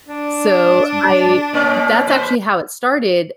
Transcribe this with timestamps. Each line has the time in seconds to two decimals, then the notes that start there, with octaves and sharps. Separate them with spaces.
0.08 D4
1.53 B2 A#3 C#4
2.07 B4 C5